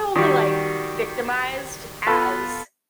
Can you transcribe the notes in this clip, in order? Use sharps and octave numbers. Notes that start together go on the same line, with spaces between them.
D#3 G3 F#4 G4
B3 F4 A4 B4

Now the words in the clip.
only like victimized as